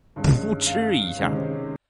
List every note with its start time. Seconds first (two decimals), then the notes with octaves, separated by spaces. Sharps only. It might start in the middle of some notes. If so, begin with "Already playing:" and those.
0.16 G2 D#3 G#3 C#4
0.67 F5
1.17 C3 D#3 G#3 C#4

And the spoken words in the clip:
噗嗤一下